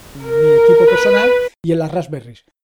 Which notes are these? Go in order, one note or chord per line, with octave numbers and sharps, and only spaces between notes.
A#4
B4